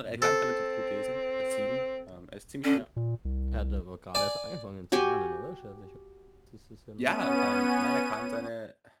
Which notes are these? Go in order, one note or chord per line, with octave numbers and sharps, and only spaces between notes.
C4 A4
D3 C#4
A#2
C2
D5 G#5
F#4 G4 G5 G#5
B3 C#4 D#7